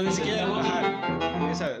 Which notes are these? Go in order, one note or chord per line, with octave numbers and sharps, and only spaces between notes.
E2 F3
A3
G3
F3
B3
C3
A3
G3 A3
F3
E2
E3
F3
D3